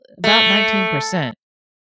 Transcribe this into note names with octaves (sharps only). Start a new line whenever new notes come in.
A3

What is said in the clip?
about 19%.